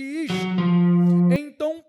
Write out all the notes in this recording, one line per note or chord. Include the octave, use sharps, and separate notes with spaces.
F#3
F3